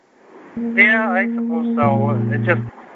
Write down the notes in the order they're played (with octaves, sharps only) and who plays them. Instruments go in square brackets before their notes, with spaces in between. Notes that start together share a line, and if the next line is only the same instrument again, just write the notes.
[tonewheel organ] A#3
[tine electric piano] A#2 G#3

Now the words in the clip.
Yeah, I suppose so. It just